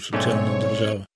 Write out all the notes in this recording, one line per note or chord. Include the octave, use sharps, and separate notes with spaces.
B1 G#2 D3 A3 C4 C#4 C#5